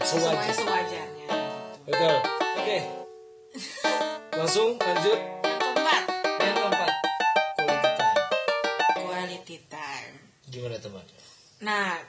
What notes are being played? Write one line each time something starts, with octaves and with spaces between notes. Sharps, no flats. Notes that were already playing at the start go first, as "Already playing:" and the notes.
F#3 A3 D#4 F#4
F#4
F#4
A4
A#4
F#4 A4
F#3 A3 C4 D#4
A4 C5
A4 C5
G4 A#4
F#4 A4
D#3 F#3 C4
A3 D4 D#4 G4
D#4
D#4
F#4
F#4 A4
D#4 G4
D#3 F#3
D#4 G4
F#4 A4
D#4 G4
F#4
F#4
D#4 G4
G3 A#3 D#4 F#4 A4
G4 A#4
F#5 A5
G5 A#5
G5 A#5
F#5 A5
D#5 G5
G5
A3 D4 D5 F#5
D#5 G5
F#5 A5
D5 F#5
C5 D#5
A#4 D5
G4 A#4
F#5 A5
G5
D#3 F#3